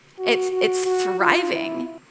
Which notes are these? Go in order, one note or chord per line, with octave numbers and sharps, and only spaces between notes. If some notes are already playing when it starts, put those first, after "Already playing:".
F#4
F#4
F#4
F4
E4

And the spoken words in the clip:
it's, it's thriving.